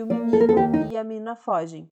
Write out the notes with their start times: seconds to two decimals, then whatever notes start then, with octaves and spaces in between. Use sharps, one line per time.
0.10 A#3 D5
0.33 A4
0.40 A#4
0.49 A4
0.57 D#2 G4
0.73 D#4